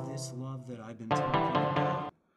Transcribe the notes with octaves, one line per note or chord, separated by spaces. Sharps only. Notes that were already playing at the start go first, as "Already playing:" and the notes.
Already playing: C3 E3
D3 F3
E3 G3
D3 F3
D3 F3